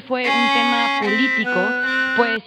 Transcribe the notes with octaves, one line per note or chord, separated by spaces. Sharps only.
C#4 C7
C#7
C7
C4 B6
B3 F#6
C4